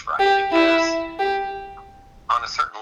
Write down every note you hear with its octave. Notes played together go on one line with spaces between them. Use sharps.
G4
E4
G4